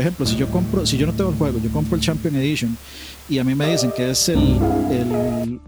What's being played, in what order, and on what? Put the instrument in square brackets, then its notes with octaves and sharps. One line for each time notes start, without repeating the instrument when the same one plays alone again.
[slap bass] D2 A2 G3 G#3
[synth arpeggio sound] G4 D5 D#5
C2 G2 G3 G#3 C4 D4
E4 G#4 F5
G#4 D#5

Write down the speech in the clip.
ejemplo, si yo compro, si yo no tengo el juego, yo compro el Champion Edition y a mí me dicen que es el, el